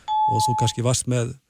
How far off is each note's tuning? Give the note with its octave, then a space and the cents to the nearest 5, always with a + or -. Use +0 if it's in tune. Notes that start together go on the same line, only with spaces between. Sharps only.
A5 -40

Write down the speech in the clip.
og þú kannski vast með